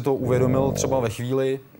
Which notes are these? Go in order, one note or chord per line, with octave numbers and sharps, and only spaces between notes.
G1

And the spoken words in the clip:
to uvědomil třeba ve chvíli,